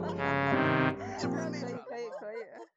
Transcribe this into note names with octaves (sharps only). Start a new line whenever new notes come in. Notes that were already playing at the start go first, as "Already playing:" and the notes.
Already playing: G1 G2 F3 G#3
C#3
G#1 G2 C3 D#3 G3 C#4 G4
A#2 F3 C4 G4